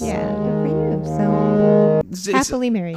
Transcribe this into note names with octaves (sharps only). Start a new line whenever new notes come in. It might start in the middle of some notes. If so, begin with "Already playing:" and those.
Already playing: D#2
G#3
D#3
D#2
D#2
G#3
D#3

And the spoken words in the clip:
Yeah, good for you. So it's- it's- happily married.